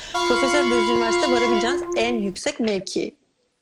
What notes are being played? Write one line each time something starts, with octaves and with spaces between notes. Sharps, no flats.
F4 F5 B5 C#6